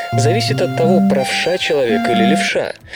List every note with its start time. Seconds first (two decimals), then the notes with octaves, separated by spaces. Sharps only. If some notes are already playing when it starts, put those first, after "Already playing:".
Already playing: F5
0.13 A#2
0.48 C3 F5
0.84 G3
1.18 G5
1.89 A#3 F5
2.13 G3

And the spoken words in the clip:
зависит от того, правша человек или левша.